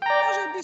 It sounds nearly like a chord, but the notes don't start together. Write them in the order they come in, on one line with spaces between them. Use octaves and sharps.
G5 A#5 D5